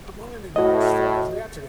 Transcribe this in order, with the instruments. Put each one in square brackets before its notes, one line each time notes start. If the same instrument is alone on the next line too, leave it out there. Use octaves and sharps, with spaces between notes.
[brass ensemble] A2 [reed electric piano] F#4 D#5